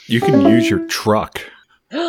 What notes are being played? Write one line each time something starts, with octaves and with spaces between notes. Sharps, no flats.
G4
C#4
E4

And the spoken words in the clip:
You can use your truck.